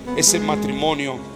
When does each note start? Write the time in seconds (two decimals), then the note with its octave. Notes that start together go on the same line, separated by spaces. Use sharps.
0.07 B3
0.17 E3
0.26 G#3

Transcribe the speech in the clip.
ese matrimonio